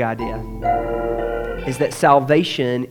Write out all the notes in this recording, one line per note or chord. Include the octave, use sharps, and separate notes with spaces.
F1 A2 F4 G5 B5
A#2 E4 A#4 C5 F5 F#5
F3 A#4 B4 E5
G5 A5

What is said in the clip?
idea is that salvation